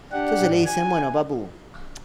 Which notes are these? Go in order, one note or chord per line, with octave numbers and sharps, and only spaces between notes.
D4 G4 F#5
G#5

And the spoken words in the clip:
Entonces le dicen, bueno, papu,